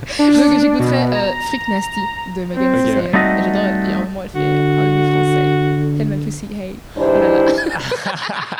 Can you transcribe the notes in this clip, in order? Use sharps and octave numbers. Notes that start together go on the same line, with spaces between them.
D4
B2
A#5
C4
G3 A3 C4 D#4 F#4 D#5
D3 F#4
G#2 E3 D4 E4 G4 C5